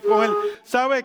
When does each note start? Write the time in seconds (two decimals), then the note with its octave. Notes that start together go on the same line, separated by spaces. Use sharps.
0.04 G#4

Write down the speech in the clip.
con Él. ¿Sabe